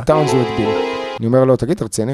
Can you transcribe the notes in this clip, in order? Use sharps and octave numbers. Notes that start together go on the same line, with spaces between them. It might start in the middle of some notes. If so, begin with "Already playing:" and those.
C4 E4 F#4 G#4
A4
A4
A#4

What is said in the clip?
את טאונס, הוא את ביל. אני אומר לו, תגיד, אתה רציני?